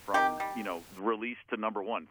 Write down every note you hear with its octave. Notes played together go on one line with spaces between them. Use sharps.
D#3 G4
G3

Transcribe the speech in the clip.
from you know release to number one?